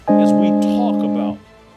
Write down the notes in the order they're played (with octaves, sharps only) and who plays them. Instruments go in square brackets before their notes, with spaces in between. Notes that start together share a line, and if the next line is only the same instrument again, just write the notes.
[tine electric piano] G#3 D4 C5 D#5 G#5